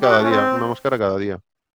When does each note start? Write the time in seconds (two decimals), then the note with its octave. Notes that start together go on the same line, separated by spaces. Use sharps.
0.02 G4
0.09 F#4
0.16 A3
0.23 C#4
0.30 C4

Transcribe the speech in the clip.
cada día, una máscara cada día.